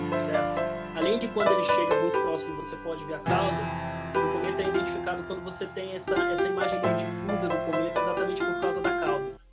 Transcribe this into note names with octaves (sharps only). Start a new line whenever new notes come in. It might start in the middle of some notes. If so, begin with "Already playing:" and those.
Already playing: G2 D3 F3
C5 E5
D5 F5
C5 E5
C5 E5
E5
B4 D5
B4 D5
A4 C5
G4 B4
F2 C3 E3
G4 B4
G4
G4
F4
G4
F4
G4
D5 F5
D5
A2 F3 C5 E5
D5 F5
C5 E5
C5 E5
B4 D5
G4
F4
G4
F4
G4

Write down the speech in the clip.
certo? Além de quando ele chega muito próximo, você pode ver a cauda, um cometa é identificado quando você tem essa, essa imagem meio difusa do cometa exatamente por causa da cauda,